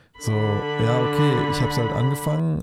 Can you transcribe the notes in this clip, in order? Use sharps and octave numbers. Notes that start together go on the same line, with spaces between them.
D3 B5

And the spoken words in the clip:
so, ja, okay, ich habe es halt angefangen.